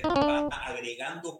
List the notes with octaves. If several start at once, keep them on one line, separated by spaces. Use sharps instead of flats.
D#4
F4
C#4
D4